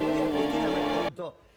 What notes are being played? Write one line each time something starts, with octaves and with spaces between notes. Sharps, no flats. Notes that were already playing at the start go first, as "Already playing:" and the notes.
Already playing: D#3 A3 D4 G4 C5 E5
D3 A3 C#4 F4 A#4 D5
D#3
D3